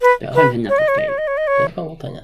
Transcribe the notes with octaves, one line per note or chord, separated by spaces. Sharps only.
B4
B4
C#5
D#5
C#5
D#5
C#5
D#5
C#5
D#5
C#5